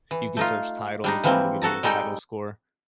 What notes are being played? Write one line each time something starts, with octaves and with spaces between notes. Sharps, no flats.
E3
A3 D#4 F4
G3 D4 D#4
E3 F3 G3 A#3 C4
F#4 A4 A5 A#5
G3 G#3 D#4 A4 G5